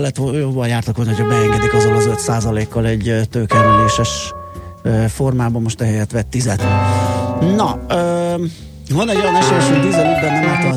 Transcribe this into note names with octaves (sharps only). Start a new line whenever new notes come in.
G#4
C#5 D5
G2 B2 C4 A5
E7
G#4
A5
C3
C#4
E7
E5
F#5
C7
G#5
F3
D7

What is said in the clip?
lett, jobban jártak volna, hogyha beengedik azzal az 5%-kal egy tőkeemeléses formában, most ehelyett vett tizet. Na, ö, van egy olyan SMS-ünk dízelügyben, nem ártana